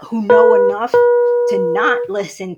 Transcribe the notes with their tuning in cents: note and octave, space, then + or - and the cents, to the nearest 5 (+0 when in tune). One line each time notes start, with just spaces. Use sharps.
B4 -25
B4 -40